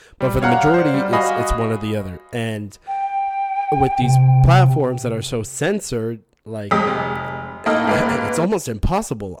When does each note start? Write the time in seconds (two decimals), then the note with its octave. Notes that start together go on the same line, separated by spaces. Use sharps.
0.21 G3
0.42 C#5 F5 F#5 A#5 F6
0.74 C5 D5
0.94 G3
1.13 F#4 D#5 F5 G#5 B5 D#6
2.87 G5
4.02 C3
6.71 F2 G#3 G4 D#6 B6
6.87 F1
7.66 A2 A#3 D#4 A4 D#5 F6
7.87 G#2 A#3 B4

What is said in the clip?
But for the majority, it's it's one or the other. And with these platforms that are so censored, like I, it's almost impossible.